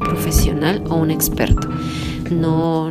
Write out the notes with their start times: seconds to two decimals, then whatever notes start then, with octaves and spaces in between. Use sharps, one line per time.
0.01 A1 G2 D#3 G#3 D6
0.80 A1 G2 D#3 G#3
1.57 E1 E2 C3 D#3 E6
2.36 E1 E2 C3 D#3